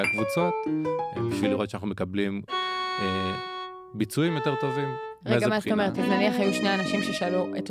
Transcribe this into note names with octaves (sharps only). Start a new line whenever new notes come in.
D7
C#5
A4
D#3
B4
G#5
A#2
G2
C4
F#4 C#6
A4
F1
A1 B3
B1 D#5
F#1
G2